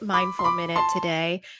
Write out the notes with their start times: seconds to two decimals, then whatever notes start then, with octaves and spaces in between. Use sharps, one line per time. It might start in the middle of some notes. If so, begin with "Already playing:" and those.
0.13 B5 D6
0.39 C6
0.44 B5 D6
0.76 A5 C6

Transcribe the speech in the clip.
mindful minute today,